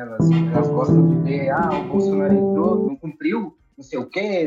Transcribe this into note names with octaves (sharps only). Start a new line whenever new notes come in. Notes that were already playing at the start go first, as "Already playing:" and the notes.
E3
D3
E3
F#3
G3
G3
A3